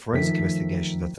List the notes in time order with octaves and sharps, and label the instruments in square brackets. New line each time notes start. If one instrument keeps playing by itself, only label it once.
[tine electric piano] F#2 F3 B6 [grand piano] D#3 A3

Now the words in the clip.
forensic investigation, that's